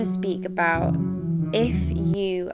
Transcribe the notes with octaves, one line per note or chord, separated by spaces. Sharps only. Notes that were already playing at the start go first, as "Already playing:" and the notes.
Already playing: F#3
F#2 C#3 E3
F#3
E3
D#3
D#2 C#3 E3
F#3
E3
E3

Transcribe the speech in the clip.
to speak about if you